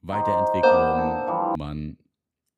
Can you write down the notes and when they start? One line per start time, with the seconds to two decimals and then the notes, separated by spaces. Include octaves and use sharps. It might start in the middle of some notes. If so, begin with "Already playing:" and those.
0.12 D#4 G4 C5
0.63 A#3 B3 D4 C5
0.98 A4
1.27 E3 F3 G3